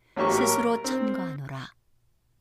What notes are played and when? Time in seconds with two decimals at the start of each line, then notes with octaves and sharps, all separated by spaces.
0.16 A1 F#3 A#3 G4 C#6
0.38 A#4
0.84 C4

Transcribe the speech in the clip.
스스로 천거하노라.